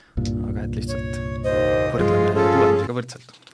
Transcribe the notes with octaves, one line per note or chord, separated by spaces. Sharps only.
C2 G2 A#2
C#5
D#2 C5 D#5
G2 F3 G#3 F4 G#4
C#4 F4 G#4 A4